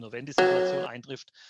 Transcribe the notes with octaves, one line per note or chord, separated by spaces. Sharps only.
F#3